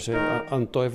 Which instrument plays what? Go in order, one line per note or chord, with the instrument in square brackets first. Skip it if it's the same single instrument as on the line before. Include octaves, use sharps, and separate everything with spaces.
[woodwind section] D#3 D#4 [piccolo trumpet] A#4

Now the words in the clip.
se antoi